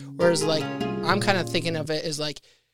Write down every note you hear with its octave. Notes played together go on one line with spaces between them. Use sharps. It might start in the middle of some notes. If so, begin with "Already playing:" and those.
Already playing: C#3
G#3 G4 A#4
F4 G#4
C#3
C#4 F4
C2 F4 G#4
A#2
C#4
A#2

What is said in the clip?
Whereas, like, I'm kind of thinking of it as like